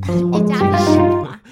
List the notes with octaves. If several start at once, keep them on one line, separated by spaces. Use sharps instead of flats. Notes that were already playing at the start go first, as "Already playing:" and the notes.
Already playing: G2
F3
G#3
G2 G4
F4
G2 D#4
F4